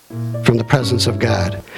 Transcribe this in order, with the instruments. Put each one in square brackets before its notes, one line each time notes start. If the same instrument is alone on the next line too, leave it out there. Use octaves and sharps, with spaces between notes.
[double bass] A#2 [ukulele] E4
[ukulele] D5
A#4
[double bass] G2 [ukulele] C#4
[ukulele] E4
[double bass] G2
[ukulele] D5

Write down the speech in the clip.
from the presence of God.